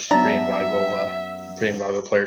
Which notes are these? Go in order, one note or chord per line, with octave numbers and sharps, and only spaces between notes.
F#2 B3 D4 E5 A5 A#5